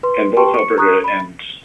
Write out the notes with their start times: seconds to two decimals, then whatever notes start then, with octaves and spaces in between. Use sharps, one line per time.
0.03 B4 C6
0.37 G4 B4 G5 A5 C6 C#6
0.54 C#6 C#7
0.78 A#5 C#6 D#6 F#6
1.04 B5 A6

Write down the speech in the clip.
and both Alberta and